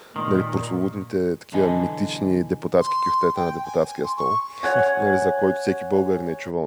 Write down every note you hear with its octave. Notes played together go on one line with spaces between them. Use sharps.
A#2 D#3
B1 D3 E3 A4 D#5 G#5
C6
G5
G#5
G#5
C6
C#6
C#5 F#5 G#5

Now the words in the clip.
нали, прословутните такива митични депутатски кюфтета на депутатския стол, нали, за който всеки българ не е чувал.